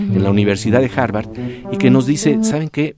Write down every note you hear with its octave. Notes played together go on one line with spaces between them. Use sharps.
A2
G2
G2
G2
A2
B2
G3
A3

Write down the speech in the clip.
-huh. en la Universidad de Harvard, y que nos dice, ¿saben qué?